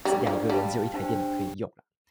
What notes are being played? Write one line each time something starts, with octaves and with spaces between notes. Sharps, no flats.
G3 D4 G4 D5
F3
G3 G4 F5 A5
D4 G4 C5 G5
G4